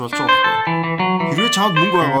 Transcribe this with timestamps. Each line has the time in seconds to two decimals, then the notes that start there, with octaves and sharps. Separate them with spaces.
0.13 D4
0.29 C5
0.44 A4
0.67 E3
0.84 E3
0.99 F#3
1.20 E3
1.38 D5
1.76 C5
2.01 C#3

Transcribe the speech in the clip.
болж байгаа байхгүй юу? Хэрвээ чамд мөнгө байгаа